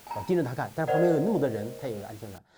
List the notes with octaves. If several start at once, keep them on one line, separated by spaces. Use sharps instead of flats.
G#5 A#5
A#4 C5 D5 D#5 F#5